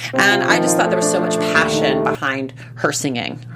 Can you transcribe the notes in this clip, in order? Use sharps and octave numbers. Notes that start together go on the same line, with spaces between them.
C3 C4
F4
D#3 F3
F4
F3 A3
D4
F3 A3
D4
D#2 A3
D#3
G3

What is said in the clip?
And I just thought there was so much passion behind her singing.